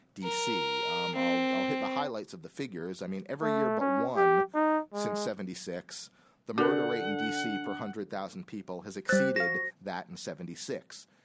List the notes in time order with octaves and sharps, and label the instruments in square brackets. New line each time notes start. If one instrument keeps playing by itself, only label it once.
[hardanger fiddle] A#4
C4
[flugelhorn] A3
C#4
G4
D#4
G#3
[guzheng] D3 [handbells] D4 [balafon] F#4 A#4 [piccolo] F#5
[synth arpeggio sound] G3 E6 [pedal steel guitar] G4 F#6 [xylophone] C5 A6
[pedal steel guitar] F#4 [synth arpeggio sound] F5 E7 [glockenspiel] A#6